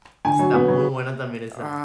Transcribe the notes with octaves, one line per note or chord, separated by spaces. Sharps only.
D3 G#5
F#3
B3
F#3